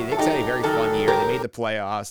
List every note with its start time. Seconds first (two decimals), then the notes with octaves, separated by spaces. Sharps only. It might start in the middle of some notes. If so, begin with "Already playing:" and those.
Already playing: A2 F#3
0.12 A4
0.18 D#4 G4
0.63 F#2 D#3 F#3 A4
1.08 G4 A#4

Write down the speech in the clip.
The Knicks had a very fun year. They made the playoffs.